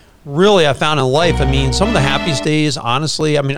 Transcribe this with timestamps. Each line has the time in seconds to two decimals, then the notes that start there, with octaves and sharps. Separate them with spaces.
1.19 B1 A#4 F#5
1.82 G#3 D4 E5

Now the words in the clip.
really, I found in life, I mean, some of the happiest days, honestly, I mean,